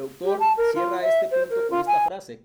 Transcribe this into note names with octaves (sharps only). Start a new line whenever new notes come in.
G4
A5
A#4
F4
E5
C5
A#4
F4
G#5